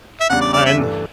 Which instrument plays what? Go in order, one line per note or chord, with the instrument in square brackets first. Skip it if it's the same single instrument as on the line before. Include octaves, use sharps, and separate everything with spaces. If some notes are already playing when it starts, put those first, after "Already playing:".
[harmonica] E5
[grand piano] E2 C#3 G3 D4 [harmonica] F#5
[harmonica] D5
D5
E5
[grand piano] G2 E3 A3 D4 A4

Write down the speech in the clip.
ein,